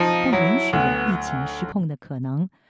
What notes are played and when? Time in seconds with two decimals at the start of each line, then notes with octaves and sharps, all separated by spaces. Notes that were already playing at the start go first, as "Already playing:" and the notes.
Already playing: F3 D#4
0.33 F#3 E4
0.73 D2 B3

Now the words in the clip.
不允许有疫情失控的可能。